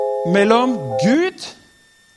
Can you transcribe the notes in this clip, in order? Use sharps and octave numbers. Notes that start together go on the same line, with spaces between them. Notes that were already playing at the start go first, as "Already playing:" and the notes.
Already playing: G#4 C5 E5 G#5
C5 E5 G5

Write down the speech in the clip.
mellom Gud